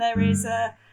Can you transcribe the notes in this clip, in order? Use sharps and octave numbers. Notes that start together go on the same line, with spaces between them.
G2 D3 A3